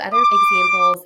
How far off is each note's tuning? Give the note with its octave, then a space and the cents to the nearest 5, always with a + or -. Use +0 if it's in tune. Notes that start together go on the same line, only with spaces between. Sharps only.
D6 +15